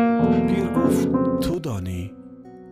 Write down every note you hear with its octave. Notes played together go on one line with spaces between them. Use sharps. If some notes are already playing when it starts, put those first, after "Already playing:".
Already playing: A#3
E2 B2 F#3 A3
C4
F2 C#3 F#3 A3 B3
C4